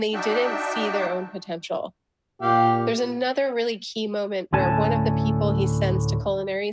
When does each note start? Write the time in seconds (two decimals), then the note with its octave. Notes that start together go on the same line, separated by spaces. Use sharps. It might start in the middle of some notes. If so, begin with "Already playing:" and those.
0.14 D4 D#4 F#4 E5 G5 A5
2.42 A#2 G4 F5 G5
4.53 D2 A2 D3 C#4 G#5 A5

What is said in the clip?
they didn't see their own potential. There's another really key moment where one of the people he sends to culinary